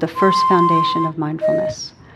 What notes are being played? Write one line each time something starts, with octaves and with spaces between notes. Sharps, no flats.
C6
D#5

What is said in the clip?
the first foundation of mindfulness.